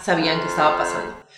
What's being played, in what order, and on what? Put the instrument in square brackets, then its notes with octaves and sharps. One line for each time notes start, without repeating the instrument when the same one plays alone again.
[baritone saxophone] F2